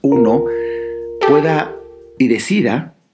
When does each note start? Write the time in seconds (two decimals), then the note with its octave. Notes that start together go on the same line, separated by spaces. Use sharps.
0.12 C#2 F4 A#4
1.21 G4 A4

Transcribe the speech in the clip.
uno pueda y decida